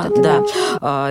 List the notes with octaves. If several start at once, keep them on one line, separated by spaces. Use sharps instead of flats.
G#4
F#4